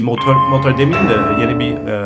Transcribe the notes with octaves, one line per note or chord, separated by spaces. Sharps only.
F2 C#3 C6
D2 A#2 E5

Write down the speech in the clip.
motor motor demeyeyim de yeni bir